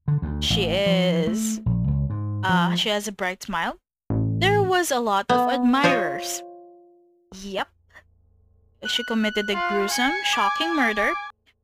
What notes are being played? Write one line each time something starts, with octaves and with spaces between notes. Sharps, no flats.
D3
D2
A1
F3
A3
A#1
C#2
G#2
F3
A1
B3
F4 C5 C#5 D#5
F#6
F4
G#5 C#7
D6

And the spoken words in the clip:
she is, uh, she has a bright smile, there was a lot of admirers. Yep. She committed a gruesome, shocking murder